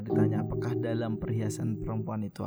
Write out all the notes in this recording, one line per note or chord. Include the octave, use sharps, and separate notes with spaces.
A2 D#3 D#4 F#4 G4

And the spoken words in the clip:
ditanya apakah dalam perhiasan perempuan itu